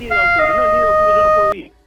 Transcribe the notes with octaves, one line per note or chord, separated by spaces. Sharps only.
F5
D#5